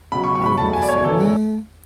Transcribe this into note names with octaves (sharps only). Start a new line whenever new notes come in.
C#2 B2 F#3 B5
C#6
C#6
B5
E2 B2 F#3 A3 A5
G#5
D5
C#5
F#2 E3 B3 A4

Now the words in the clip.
ああるんですよね。